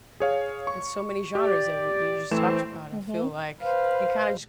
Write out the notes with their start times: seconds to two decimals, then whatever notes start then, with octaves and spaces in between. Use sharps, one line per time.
0.20 G#4 C#5 F5
0.67 C#6
1.35 G4 D5
2.31 E3 A3 C4 E7
3.61 B4 C5 F5